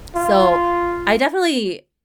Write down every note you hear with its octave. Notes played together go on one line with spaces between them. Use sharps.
F4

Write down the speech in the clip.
So I definitely